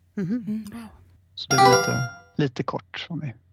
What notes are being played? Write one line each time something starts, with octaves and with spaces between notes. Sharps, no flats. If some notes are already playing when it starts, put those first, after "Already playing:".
F5
G4
B4
F5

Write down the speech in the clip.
Mm. Mm. Så det är väl lite, lite kort för mig.